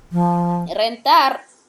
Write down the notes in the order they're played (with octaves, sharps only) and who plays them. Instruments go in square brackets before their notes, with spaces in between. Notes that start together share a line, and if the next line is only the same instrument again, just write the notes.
[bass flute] F3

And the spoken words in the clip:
rentar